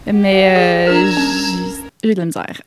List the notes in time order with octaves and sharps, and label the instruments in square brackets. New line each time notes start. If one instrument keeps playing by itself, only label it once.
[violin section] G4 F#5
[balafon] G#4 D5
[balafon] D4 A#4 [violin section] A#5 E6 G#6
[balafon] C#4
[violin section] A#4